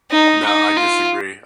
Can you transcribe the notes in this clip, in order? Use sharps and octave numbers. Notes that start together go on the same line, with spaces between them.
D#4
D#4
F4